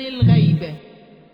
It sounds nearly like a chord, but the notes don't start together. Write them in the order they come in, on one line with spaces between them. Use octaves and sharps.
A#2 F3 D#3